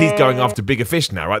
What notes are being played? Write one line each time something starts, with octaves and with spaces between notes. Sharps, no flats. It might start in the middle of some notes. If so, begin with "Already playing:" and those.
Already playing: G#3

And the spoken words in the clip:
he's going after bigger fish now, right?